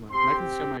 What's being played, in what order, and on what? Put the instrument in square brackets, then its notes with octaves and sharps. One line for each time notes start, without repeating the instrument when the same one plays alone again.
[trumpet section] C4 G4 C6